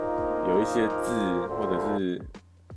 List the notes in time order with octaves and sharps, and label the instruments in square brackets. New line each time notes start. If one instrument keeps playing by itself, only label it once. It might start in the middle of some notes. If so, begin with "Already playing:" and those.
Already playing: [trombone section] A#1 A#2 F3 A#3 D#4
D2 D3 F3 A#3 C5